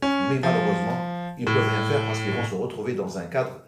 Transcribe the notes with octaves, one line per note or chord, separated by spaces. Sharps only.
C#4
F3
A2